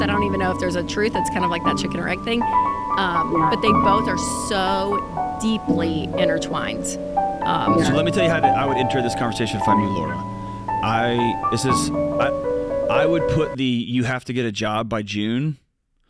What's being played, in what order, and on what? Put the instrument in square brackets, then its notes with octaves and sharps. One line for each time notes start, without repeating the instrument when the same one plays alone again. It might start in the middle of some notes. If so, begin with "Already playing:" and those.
Already playing: [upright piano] F#1 E2 D3 F#3 B3 C#6
B5
A5
B5
D2 C#3 G3 D4 D6
A5
B5
C#6
D6
C#6
C#6
B5
E1 E2 D3 A3 C#4 D6
C#6
B5
C#6
A5
C#6
F#5
F#2 E3 B3 D4
C#5
D5
G5
A5
A1 A2 E3 G3 C#4 C#6
D5
E5
G5
A5
A5
A2 G3 C#4 B5
A5
G5
A5
D6
E2 D3 A3 C#6
D5
D5
C#5
B4
C#5
D5
C#5
B4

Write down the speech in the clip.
I don't even know if there's a truth. It's kind of like that chicken or egg thing. Um, Yeah. But they both are so deeply intertwined. Um, So let me tell you how to, I would enter this conversation if I'm you, Laura. I this is I would put the you have to get a job by June.